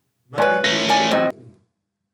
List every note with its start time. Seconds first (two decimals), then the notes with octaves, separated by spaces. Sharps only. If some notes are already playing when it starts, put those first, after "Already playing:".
0.38 G#3 B4 C#5 D5 G#5
0.64 A3 C#4 A#6
0.89 A#4 D5 G#5
1.11 E2 A2 F#3 C4 D#5 G5